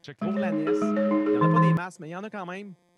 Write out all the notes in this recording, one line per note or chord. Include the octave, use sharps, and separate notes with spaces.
G#3
C#5
D#4
G#4
G#3
C#5
D#4
G#4
E3
E3